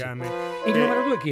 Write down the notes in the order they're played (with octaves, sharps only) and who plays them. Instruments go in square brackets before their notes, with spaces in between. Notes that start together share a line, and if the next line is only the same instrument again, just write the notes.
[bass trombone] F3 [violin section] B4
[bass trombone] E4 [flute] C#5 [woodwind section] B5 C6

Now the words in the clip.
legame. E il Eh, numero due chi